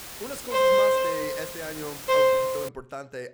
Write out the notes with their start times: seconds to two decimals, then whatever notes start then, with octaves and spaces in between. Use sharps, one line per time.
0.51 C5
2.08 C5